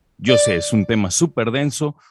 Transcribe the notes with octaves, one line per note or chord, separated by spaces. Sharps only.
D5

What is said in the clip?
Yo sé, es un tema súper denso.